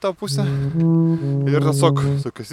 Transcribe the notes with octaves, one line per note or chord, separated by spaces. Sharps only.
C#3
E3
C#3